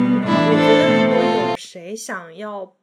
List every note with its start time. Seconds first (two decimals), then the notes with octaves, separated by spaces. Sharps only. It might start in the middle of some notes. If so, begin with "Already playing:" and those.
Already playing: B2 G3 B3
0.27 A2 E3 A3 D4 E4
0.55 A4 C5
0.84 B2 A3 C4
1.13 F4 A4